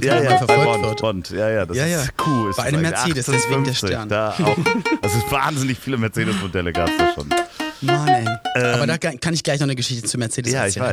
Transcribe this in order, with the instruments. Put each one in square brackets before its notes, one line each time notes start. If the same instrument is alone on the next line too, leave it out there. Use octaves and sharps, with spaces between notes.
[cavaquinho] F4
F#4
G#4
C5
A#4
G#4
A#4
A#4
G#4
F4
D#4
F4
F4
D#4
F4
F#4
F5
F#5
F5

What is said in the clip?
kann, Ja, wenn ja, man bei verfolgt Bond, wird. Bond, ja, ja, das Ja, ja. ist cool. Bei einem Mercedes, deswegen der 1850, Stern. Da auch, also wahnsinnig viele Mercedes-Modelle gab es da schon. Mann, ey. Aber da kann ich gleich noch eine Geschichte zu Mercedes Ähm, Ja, ich erzählen.